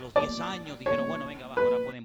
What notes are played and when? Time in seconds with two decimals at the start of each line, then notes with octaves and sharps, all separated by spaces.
0.16 D5
0.86 C#5
1.57 B4